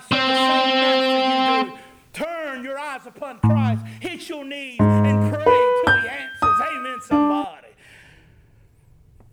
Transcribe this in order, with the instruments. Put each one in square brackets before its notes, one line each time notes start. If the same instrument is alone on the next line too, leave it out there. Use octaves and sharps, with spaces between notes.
[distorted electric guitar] C4 C5
[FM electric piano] A2
[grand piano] G#2
B4
G6
D#6
D4